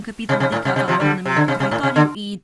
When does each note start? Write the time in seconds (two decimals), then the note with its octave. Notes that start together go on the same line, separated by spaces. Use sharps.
0.29 C3
0.40 C3
0.52 A2
0.65 C3
0.76 C3
0.88 C3 F3
1.00 D3 G3
1.26 C3
1.36 D3
1.48 C3
1.60 C3
1.71 A2
1.83 C3
1.96 D3